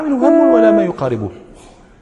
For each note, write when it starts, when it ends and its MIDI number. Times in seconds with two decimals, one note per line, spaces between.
0.22 0.83 64